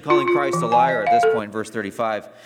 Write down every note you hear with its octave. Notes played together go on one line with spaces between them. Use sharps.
F4
F4
E3
G#5
D#5
F5
A4